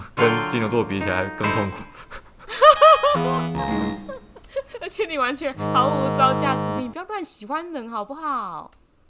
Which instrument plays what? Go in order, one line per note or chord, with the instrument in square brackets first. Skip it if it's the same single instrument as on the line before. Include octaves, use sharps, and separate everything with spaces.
[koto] D3 F#3 F4 A4 D5 G5
D#4
D3 D#4 E4 C5 A5
[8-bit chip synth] D#5 G#5 D#6
[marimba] G5
[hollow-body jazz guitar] E2 [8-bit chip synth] E3 B3 [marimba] G#4 F5
[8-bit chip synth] C#2 A#6 [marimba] F5 G#5 A#5
[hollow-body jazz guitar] A2 G#3 [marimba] G3 D#4
[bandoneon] G#2 [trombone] D#3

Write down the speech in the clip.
跟金牛座比起来更痛苦？而且你完全毫无招架之力，你不要乱喜欢人好不好？